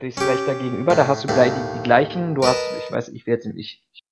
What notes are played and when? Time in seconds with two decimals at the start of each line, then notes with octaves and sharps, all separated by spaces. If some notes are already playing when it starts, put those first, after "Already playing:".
0.17 C#4 G4
0.90 A2
1.28 D#2 A2
2.42 A#4 B4 D#5 A5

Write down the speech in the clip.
Die ist gleich da gegenüber, da hast du gleich die, die gleichen, du hast, ich weiß, ich werde ich, ich